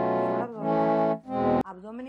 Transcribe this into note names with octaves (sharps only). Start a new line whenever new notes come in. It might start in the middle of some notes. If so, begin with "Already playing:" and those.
Already playing: B2 F#3 A3 C#4 F4
E3 A3 C#4
E2 B2 G#3 C4